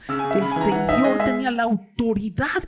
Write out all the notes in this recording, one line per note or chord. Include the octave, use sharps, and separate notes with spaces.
C#3 E6
G#5
C#3
E5
C#3 B5
G#5
E3
A#5
E3 F#5
D#4 E5
G#3 D#5
G#3 E5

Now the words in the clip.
El Señor tenía la autoridad